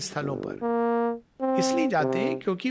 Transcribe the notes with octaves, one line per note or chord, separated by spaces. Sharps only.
G1
A#3
C4
C3